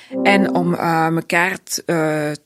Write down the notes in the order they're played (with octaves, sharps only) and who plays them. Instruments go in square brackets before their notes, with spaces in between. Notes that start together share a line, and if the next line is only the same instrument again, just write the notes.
[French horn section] A#2 G3 C4